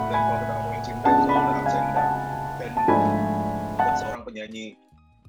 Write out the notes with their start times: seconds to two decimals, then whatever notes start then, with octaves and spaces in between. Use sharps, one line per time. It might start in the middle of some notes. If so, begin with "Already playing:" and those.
Already playing: A2 A3 F#5 B5
0.14 G#5 B5
1.05 C#2 C#3 G#3 B3 D4 F#5 A5
1.29 B5
1.36 F#5 A5
1.66 F5 G#5
1.96 F#5 A5
2.77 A5
2.88 G#2 F3 A3 D4 G#5 B5
3.79 F#5 A5